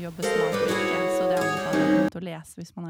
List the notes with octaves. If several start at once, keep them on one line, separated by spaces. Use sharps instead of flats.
A4 A#4 C5 D#5 F5
G3 G4 B4
E4 F#4 G#4 C#5 F#5
G#4 C#5
G3
D#3 G3 A#3 C4 C#4 D#4